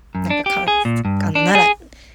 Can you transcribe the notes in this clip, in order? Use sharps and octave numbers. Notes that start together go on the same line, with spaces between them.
F#2
D4
G4
G#4
A#2
G2
D4
G#4